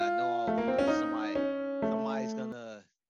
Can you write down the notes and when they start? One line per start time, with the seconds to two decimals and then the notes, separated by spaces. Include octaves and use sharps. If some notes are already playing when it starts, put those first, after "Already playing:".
Already playing: F4
0.47 A3
0.58 A#3
0.68 C4
0.79 C#4
0.87 D#4
1.35 C#4
1.82 A3